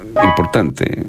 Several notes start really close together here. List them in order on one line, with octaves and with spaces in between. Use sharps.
D#5 G#5 C#6 B5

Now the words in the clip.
importante.